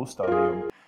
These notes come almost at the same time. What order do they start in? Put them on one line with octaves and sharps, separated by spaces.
A#4 F4 G#4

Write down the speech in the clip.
uzstādījumi